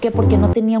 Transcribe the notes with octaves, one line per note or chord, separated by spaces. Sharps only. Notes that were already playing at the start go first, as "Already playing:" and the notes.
G2
F2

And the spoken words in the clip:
qué? Porque no tenía